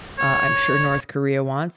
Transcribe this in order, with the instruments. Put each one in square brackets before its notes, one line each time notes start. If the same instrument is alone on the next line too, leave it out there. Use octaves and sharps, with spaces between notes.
[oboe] C#5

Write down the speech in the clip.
uh, I'm sure North Korea wants.